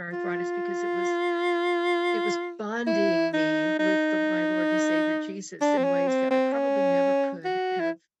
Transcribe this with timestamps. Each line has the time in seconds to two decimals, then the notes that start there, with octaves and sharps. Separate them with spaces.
0.13 F4
2.87 E4
3.34 D#4
3.79 D#4
5.61 D4
5.77 C4
5.84 C#4
6.08 C4
6.31 C4
6.53 C#4
7.45 F#4
7.80 E4